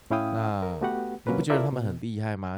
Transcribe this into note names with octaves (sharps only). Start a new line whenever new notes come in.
A2 C#4 E4 F5 G5 D#6
A#4
A3 B3 F#4 G4 B4 F#5
C3 F#3 A#3 C#4 A#4 B4
E4 F4 A4 A#4 D5 E5
B2